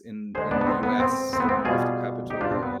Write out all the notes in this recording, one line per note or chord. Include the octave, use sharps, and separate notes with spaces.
D3 G#3 G#4 C5
B3 D4
B3
C4
B3
C4
C4
B3
C4
B2 G3 F4 G#4
D#4 G4
D4 F4
C4
B3